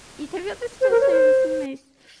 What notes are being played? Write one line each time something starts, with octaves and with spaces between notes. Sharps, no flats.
C5
A#4
C#5
C5